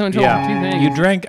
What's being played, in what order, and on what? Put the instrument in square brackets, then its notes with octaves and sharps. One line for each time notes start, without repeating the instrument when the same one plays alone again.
[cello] C#3 [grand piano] G#5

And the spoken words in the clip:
I'm in trouble for two things. You drank.